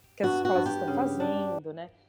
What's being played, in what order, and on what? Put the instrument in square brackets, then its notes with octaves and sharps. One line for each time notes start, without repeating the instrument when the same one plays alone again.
[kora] G2 [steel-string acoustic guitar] F#4
[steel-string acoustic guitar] F#4
[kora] G2
[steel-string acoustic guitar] G4
[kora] C#3
D4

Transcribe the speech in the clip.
que as escolas estão fazendo, né?